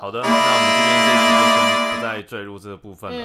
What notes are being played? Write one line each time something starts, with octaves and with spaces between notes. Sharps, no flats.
G#3 A#3 E4 D5